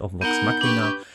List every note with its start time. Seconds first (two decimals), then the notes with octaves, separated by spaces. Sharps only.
0.21 B3 D#4 A#4 F#5 G6
0.61 D4 G4 B4 C#6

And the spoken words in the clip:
of Vox Machina